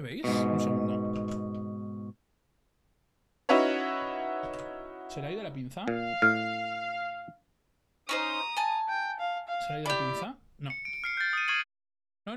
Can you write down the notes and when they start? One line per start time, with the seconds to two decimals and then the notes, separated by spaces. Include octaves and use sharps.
0.24 G#2 B2
3.49 C#4 D#4 E4 F#4 B4 C#5
5.88 A#2 F5
6.22 A2 F6
8.09 C#4 D#4 C5 A#5 D#6
8.57 G#5 A5
8.89 G5
9.20 F5
9.48 F5
9.86 E4 G4 D5
10.70 C#7
10.85 D7
11.04 F6 C7 C#7
11.17 G6 A6
11.33 D#6 D#7
11.48 C#6 F6 G#6 C7 D#7 F#7